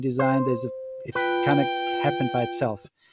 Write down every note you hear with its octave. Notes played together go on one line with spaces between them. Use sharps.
C5
F4 B4 G5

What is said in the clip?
designed, there's a it kind of happened by itself.